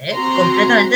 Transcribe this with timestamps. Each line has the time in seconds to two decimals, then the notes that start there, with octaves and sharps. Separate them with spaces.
0.14 C4 F#4 A#5 C6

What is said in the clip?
¿eh? completamente